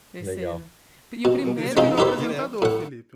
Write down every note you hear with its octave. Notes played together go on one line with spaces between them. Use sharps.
B2
G#3 C4 D#4 F4
D#4 E4 G4 B4 C5
A2 F#5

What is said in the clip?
Terceiro. Legal. E o primeiro. Um deles virou apresentador, aqui, né? Felipe.